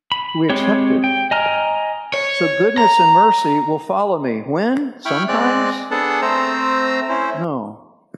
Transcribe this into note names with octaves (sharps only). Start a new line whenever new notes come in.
B5
G#3 C4 G4 C#5
G5
D#5 G#5 A#5 F6
C#5
A#5
E4 G5 B5 C#6 F6
G#3 C4 D5 F#6
B3 D4 G#4 A4 F#5 A5
A3 C4 C5 A#5 E6
C#4 E4 C5